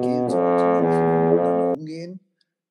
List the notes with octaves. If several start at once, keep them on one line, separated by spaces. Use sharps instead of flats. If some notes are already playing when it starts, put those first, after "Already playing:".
Already playing: B2
F2
E2
F2